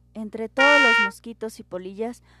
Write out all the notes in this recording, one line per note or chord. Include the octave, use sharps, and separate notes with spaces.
A#4